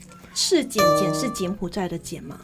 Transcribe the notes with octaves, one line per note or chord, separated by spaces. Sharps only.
D#3 D5